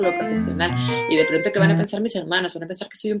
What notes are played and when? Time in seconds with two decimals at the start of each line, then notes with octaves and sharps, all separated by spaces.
0.03 F4
0.21 A3
0.35 F2
0.69 B2
0.88 A#4
1.17 C5
1.58 E3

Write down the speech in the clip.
lo profesional y de pronto que van a pensar mis hermanos, van a pensar que soy un